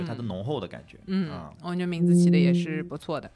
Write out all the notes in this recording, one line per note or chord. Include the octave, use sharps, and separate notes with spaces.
F3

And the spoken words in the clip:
就它的浓厚的感觉，嗯啊，，我觉得名字起的也是不错的。